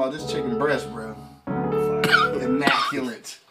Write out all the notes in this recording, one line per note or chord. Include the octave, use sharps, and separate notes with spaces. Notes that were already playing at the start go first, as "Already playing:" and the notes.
D2 C#3 G#3 B4
A4
G#4
A4
A4
D2 D3 F#3 C#4
B3
G#4
A4
A4
B4
B4
A4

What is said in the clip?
about this chicken breast, bro. Fire. Immaculate.